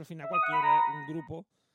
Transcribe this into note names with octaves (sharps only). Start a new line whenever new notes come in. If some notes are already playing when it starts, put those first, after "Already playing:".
E5
D#6
F#5
B5
A#5